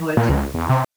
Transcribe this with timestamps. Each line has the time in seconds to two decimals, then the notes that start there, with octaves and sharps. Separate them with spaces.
0.17 A#2
0.29 C#2
0.54 E2
0.69 C3